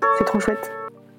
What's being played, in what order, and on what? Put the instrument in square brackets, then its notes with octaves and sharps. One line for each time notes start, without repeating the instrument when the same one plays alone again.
[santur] A4 C#5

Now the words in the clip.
c'est trop chouette